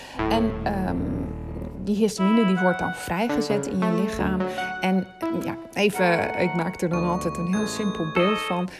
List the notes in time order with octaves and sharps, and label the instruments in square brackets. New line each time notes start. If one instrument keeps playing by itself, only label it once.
[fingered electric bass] D#1 [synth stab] A2
[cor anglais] E4
F#5
[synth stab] D3
C#3
A3
D2
F#3
F#5
E4
[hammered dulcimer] A3 A#4 B4 [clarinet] F#5
[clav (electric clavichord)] D2 B3 [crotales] C#6
[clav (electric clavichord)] A1 G#3 A3 [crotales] G#6
[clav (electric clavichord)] D#4 [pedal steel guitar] A4 D#5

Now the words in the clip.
en um, die histamine die wordt dan vrijgezet in je lichaam. En ja, even, ik maak er dan altijd een heel simpel beeld van.